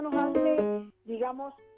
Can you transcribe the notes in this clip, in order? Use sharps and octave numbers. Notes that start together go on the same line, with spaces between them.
C#4 E4
C4 D#4
G#3